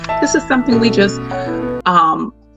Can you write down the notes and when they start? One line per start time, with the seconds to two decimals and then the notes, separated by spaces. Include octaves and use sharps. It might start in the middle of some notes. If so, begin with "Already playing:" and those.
Already playing: E3
0.09 E5 A5
0.70 B2 A3 C#4 A4
1.31 C#5 F#5
1.46 B3 E4
1.62 B3